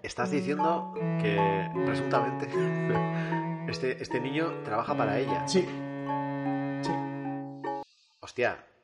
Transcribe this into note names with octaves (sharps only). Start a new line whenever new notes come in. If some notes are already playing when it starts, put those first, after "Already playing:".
F#3 A4
D5 A5 C#6
E3 A4
D5 A5 C#6
C#3 F#4
A4 C#5 G#5 C#6
E3 F#4
A4 C#5 G#5 C#6
E4
G#4 B4
D3 E4
G#4 B4
C#3 G#4
D5 A5 C#6
C#3 G#4
D5 A5 C#6
C#4
E4 G#4 C#5 G#5
C#4
E4 G#4 C#5 G#5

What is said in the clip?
Estás diciendo que presuntamente Este, este niño trabaja para ella. Sí. Sí. Hostia,